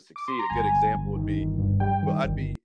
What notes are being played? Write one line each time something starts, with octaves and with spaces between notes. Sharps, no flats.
D6
C6
A#5
G1 G#5
G1
G1
D#3
G1
G2
G3 G5
D#3
G1